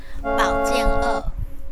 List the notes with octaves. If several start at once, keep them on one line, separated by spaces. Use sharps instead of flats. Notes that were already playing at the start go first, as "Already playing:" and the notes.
A3 C#4 F5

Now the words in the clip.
宝剑二，